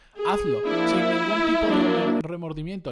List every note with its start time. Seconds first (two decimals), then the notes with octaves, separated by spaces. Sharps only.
0.18 G#4
0.67 F3 A#3 D4 E4
1.66 F#3 A#3 D4